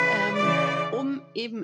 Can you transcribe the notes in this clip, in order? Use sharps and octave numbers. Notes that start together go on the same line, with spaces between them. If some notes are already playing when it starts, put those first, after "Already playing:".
Already playing: C#3 E3 B4
C#3 E3 D5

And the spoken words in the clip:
ähm, um eben